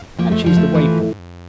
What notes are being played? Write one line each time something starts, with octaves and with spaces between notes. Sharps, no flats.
F3 A#3
A3
F3 G3
A3
E3